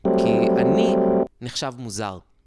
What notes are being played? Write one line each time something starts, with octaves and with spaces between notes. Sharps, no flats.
F#3 G3 A3 C4